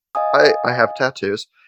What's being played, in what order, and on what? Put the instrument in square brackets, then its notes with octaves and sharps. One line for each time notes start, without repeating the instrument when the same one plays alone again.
[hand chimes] D#5 F5 G#5 D#6